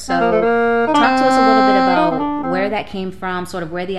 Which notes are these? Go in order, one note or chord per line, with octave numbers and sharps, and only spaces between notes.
C4
A#3
A3
A#3
D#4
D4
C4
D#4
C4
D4
C4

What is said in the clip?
So, talk to us a little bit about where that came from, sort of where the